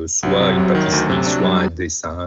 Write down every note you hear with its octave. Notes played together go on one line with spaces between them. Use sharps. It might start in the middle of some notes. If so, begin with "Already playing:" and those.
C2 F#3
C3
C2 F#3
D#3
D2
C3
F#3 D4
G3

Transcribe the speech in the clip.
soit à une pâtisserie, soit à un dessin,